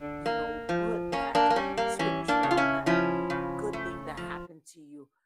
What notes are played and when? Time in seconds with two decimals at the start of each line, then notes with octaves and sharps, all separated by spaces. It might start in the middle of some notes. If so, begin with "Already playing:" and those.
Already playing: D3 D4
0.26 A#3
0.69 F3
1.12 A#3 C#4
1.35 A#3 D4
1.50 A#3
1.56 G3 C#4
1.77 A#3
1.99 E3 C#4
2.28 A#3 D4
2.43 C#3
2.51 F4
2.57 C#4 E4
2.86 F3 C#4 E4
3.30 C#3
3.73 A3
4.17 F3